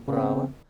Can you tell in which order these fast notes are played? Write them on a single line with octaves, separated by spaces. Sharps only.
C#3 B3 C4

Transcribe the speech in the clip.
права,